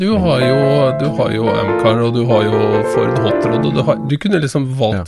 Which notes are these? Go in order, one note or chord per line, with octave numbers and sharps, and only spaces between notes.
A2 E3
C5 E5
C5 E5
A2 E3
A#4 D5
F4 A4
A#2
F4 A4
G4 A#4
A#2 A4 C5
A4 C5
G4 A#4
F4 A4
E4 G4
D4 F4
A3
A2 E3